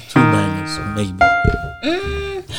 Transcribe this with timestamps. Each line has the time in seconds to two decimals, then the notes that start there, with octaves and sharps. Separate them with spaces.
0.16 D#3
1.21 F5